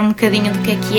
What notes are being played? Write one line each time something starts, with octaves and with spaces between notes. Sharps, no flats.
B2 F#3 B3 A4 B4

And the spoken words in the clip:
um bocadinho do que é que